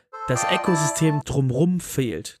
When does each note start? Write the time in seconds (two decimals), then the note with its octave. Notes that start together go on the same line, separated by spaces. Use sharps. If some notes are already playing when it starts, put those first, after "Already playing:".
0.13 A4 C5
0.35 F4 D5 D#5 G5 A5 C6
0.65 E4 D5 A5
1.05 A3 A5